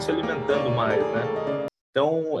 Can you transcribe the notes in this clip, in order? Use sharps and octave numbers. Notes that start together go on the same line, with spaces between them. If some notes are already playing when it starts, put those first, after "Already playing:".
Already playing: D#2 G3 G4
G#4
A#3
C#5
A#3 D5
G3 A4
G#4
A#3
A4
D#5
C#3 D5